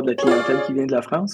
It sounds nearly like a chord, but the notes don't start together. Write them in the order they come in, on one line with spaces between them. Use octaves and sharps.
C#5 G#4 F4 D5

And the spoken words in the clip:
de la clientèle qui vient de la France.